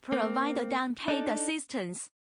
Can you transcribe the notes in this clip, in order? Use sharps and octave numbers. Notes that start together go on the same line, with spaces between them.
A#3 C4
D4 D#4 A4